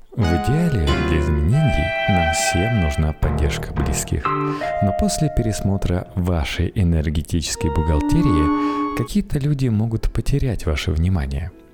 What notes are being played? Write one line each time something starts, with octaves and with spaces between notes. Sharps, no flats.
G#3 D#5 F#5
E2 C3 F#3 F4 B4
E5 G5
D#1
D#1
D3 G4 C6 D#6 E6
D#5 F5
A#4 A#5
D4
G#4 C#6